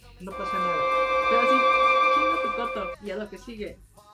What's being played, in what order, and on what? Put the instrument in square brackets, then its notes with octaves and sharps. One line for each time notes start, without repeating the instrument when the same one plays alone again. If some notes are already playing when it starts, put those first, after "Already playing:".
[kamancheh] C5 D6